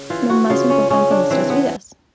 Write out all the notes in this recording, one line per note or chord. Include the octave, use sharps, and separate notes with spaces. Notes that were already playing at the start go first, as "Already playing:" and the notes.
Already playing: C#3
E3 F4
F#4
C#3 F4
C#4
C#3 C#4
D4
E3 C4
B3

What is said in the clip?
lo más importante en nuestras vidas,